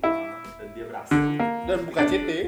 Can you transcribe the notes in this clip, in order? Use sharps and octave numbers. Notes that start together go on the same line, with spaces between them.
E4
D3
A#3
D4